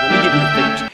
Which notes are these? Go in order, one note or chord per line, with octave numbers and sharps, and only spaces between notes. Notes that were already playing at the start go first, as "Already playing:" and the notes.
Already playing: E5 G5
G3 A#3 D4
D3
A3 C#4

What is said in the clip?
Let me give you the figures.